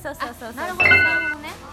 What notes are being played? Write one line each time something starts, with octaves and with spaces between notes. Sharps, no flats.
E7
C7
F#6